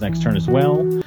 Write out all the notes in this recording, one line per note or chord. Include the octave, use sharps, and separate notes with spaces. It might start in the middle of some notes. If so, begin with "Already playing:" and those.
E3
F#4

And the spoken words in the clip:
next turn as well.